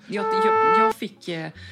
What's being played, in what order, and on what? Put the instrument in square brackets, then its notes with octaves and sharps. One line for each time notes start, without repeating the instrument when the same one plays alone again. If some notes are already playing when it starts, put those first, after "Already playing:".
[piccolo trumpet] A4